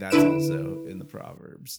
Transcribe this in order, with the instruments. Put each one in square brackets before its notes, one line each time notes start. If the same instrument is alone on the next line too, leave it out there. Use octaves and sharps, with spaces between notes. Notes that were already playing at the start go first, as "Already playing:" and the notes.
[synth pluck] D3 E4 B4 D7 E7